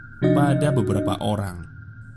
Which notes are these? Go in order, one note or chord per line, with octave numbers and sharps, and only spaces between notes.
C3 F3 D4 D#4 F#4 D#5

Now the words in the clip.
pada beberapa orang,